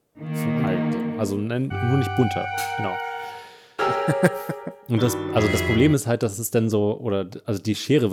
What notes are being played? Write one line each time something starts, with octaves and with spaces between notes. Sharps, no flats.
D#3 A#3
G2 G4 F#5 G5
A#4
G4 G#4 A#4 C#5 G5 E6 F6
G2 D#3 G3 E4 F#4 B5
F2 G#4 E5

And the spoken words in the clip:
Von oh. allen so. Also nur nicht bunter, genau. und das, also das Problem ist halt, dass es dann so, oder also die Schere